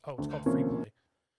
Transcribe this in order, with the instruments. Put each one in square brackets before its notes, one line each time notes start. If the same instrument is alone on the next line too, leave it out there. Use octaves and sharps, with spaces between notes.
[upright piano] D2
C3 F3 A#3 C#4